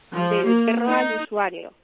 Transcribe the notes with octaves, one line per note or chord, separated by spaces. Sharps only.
F3
A#3
D#4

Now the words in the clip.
del perro al usuario.